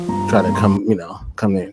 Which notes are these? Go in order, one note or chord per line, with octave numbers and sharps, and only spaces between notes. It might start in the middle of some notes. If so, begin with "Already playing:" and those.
Already playing: F3
G2 A#5
A#5
G#3
A#5
G2
C6